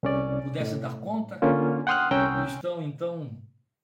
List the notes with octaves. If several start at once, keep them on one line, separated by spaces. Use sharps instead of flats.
C2 C#4 D5
A2
D3 A#3 C#4 F4
F#5 G5 C6 D#6 F6 F#6
C2 C#4 G5 A#5 E6 G6